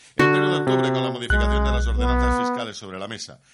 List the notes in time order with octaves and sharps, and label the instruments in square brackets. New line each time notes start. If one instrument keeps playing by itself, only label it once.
[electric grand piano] D3 [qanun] F#4
[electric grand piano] C3
[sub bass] B1 [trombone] G#3 [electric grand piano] F#6
[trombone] B3